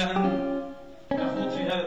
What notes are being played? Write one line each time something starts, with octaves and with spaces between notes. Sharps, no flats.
G4
C#4 F4
C#4
C4 D#4
C4 D#4
C#4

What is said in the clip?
أن نخوض في هذا